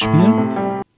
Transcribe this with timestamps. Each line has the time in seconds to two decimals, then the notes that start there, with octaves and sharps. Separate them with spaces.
0.01 A2
0.19 A3
0.38 C3
0.56 G3